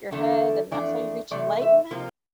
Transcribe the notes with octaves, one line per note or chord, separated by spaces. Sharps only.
E2 D3 A3 D4
F2 E3 A3 D4 D5
C3 E3 A3 D5
E5
C3 F3 A#3 F4